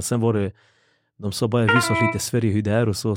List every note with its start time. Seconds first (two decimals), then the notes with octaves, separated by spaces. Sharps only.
1.69 A#4
1.76 F4
1.83 E4